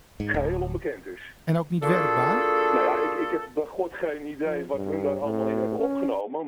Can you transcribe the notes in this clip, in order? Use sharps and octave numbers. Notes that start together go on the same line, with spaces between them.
G#2
D1
A#3 D4 F4 F#4 G#4 A4
F3
G2
A2
C#4